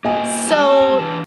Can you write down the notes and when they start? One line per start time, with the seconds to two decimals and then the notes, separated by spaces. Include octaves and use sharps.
0.05 A#3 F#4 D#5 G#5
0.48 G4 A5
1.00 E3 D4